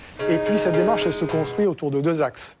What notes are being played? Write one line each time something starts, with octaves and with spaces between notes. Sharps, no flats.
C#3 D#4
C#3
C#3
G#3
B2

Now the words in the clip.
Et puis cette démarche, elle se construit autour de deux axes.